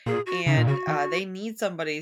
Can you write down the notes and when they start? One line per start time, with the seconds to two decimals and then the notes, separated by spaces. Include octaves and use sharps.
0.06 A#2 G#4
0.26 F#4
0.46 C#3 D#4
0.57 A#2
0.67 C#3 F#4
0.87 D#3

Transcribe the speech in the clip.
and uh, they need somebody.